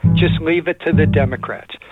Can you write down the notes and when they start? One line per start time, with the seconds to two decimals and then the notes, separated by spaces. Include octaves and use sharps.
0.04 A1 G2 E3 G3
0.93 A1 G2 E3 G3